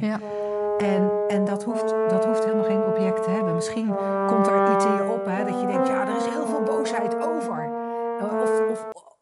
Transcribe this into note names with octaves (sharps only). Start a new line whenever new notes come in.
G#3
A3
G3
B3
C4
A#3
A3
A#3
A#3
A3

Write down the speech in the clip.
Ja. En, en dat, hoeft, dat hoeft helemaal geen object te hebben. Misschien komt er iets in je op hè, dat je denkt: ja, er is heel veel boosheid over. Eh, Of, of,